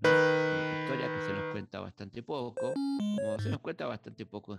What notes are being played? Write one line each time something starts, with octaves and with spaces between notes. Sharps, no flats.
D#3 B4 F#6
C5
C#4
G#3
C#5
G#2